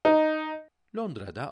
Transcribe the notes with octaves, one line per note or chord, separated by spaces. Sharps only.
D#4